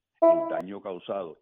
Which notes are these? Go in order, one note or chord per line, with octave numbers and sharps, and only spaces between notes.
E4